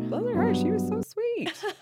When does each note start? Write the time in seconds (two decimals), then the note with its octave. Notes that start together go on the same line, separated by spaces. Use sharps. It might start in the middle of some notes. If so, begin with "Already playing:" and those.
Already playing: B2 A3 D#4
0.34 G2 F#3 B3